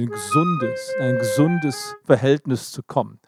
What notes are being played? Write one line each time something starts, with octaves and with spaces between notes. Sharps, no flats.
G#4
D#6
C5
C5
G5
G#4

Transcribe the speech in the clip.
ein gesundes, ein gesundes Verhältnis zu kommen.